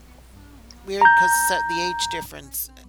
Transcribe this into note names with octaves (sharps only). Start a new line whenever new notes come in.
A#5 G6